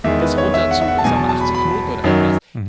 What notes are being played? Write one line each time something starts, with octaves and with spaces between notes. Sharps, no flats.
E2 D#3 G#3 E5
B4
C#5
E5
F#5
E5
F#5
A5
E2 B2 F#3 G#5
A5
A5
B5
B5
F#2 D#3 F#3